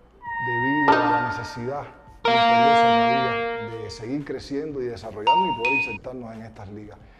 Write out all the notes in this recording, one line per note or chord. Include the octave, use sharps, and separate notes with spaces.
A#5
D4 D#4 A5 F6
A#4 F5
A#5
D#7